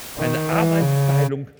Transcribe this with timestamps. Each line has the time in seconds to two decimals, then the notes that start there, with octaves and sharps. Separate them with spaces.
0.18 D#3
0.49 E3
0.80 C#3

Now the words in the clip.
eine Arbeitsteilung